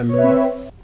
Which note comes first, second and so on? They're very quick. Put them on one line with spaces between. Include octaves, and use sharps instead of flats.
C#5 B4 E5 C4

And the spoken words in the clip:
Um,